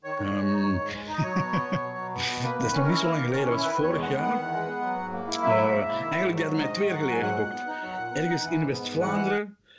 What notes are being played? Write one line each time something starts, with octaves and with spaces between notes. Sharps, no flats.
D#3 C#5
G#2
G#3
D#4
D#3
G#2
G#3
D#4
D#5
F#3 C#5
B2
B3
B2
F#3
B2
B3
B2
A#3 B4
D#3 B4
C#4
A#4
E4
A#3
D#3
C#4
E4
D#3 B4
E2 C#5
G#3
F#5
B3
D#3 F#5
E2
G#3
B3
F#3
G#2
A#3
E4
F#3 E5
G#2
A#3
E4
D#3
G#2
F#3
G#2
D#3 D#5
G#2
F#3 F#5
G#2 G#5
F#3 F#5
A#2
B3
D#4
F#3
A#2
B3
D#4
E3
G#2
B3
G#2
E3 F#5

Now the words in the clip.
Um, dat is nog niet zo lang geleden, dat was vorig jaar. Uh, eigenlijk, die hadden mij twee jaar geleden geboekt. Ergens in West-Vlaanderen,